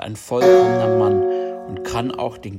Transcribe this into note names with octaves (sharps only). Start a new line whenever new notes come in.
F#3 A#3